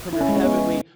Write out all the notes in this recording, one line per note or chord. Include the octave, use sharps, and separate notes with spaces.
E4
C#4
G#3
C#4
B3